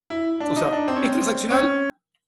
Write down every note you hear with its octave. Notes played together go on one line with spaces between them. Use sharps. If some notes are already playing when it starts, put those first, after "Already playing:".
E4
D4
D#4
D4
C4
C#4
C4
C#4